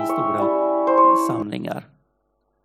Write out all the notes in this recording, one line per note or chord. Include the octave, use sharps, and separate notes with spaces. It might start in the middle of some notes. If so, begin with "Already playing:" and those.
Already playing: G#3 E4 E5 G5
C#5
G3 C#4 E4
C5
C#5